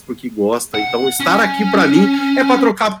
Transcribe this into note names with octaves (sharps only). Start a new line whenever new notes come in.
F#5
C#4